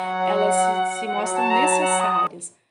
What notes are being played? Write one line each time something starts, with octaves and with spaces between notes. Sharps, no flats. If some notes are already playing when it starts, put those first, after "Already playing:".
Already playing: F#3 F#5
F3
F#3
A5
A#5
A5
F#5
D#6